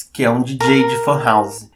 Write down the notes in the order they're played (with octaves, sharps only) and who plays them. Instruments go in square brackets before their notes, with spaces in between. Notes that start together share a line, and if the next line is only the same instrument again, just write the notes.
[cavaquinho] A#4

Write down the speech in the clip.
que é um DJ de fan house.